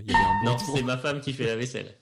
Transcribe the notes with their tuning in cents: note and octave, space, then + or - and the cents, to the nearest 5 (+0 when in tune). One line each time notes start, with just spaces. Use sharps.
A#5 -35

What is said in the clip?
Il y avait un non, c'est ma femme qui fait la vaisselle.